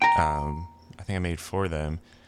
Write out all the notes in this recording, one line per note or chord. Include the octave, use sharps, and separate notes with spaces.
G5 A#5